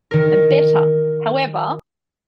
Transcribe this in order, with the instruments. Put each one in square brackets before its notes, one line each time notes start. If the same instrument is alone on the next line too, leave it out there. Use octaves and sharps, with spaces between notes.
[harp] D#3 A#4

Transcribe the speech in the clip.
and better. However,